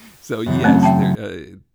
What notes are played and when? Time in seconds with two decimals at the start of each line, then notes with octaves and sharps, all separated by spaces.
0.46 F#2 C#3 E3
0.64 A3 C4 C#4
0.83 E5 G5 A5